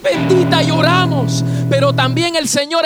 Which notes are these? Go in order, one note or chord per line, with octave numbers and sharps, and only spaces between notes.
B2 E3 C#4 D4 E4 G4